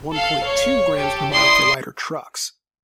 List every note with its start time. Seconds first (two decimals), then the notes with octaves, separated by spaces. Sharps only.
0.13 A4 F5
0.47 C#5
0.99 G4 A4
1.32 E4 D5 C6 D#6